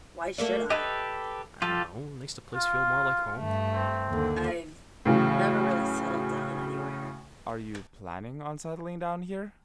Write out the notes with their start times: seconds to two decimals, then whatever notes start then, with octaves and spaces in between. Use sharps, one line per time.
0.38 A3 A#3 D5
0.70 G4 A4 B4 D#5
1.62 F3 F4 G4 A4
2.54 F4
3.37 G2 A3
3.74 C4
4.08 D#2 D3
5.05 A2 C#3 E3 F#3